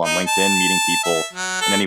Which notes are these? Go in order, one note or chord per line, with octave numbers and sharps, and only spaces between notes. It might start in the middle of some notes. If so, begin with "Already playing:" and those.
D#4
A5
E5
F#3
A4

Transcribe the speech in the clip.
on LinkedIn, meeting people in any